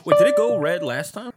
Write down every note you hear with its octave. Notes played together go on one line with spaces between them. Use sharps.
D5